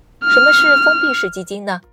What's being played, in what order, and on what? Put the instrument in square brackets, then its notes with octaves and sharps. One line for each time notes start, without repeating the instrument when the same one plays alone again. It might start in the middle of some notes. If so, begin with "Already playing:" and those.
[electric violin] F6